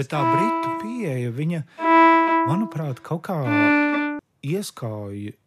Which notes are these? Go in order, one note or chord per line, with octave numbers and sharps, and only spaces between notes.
E4
E4
D4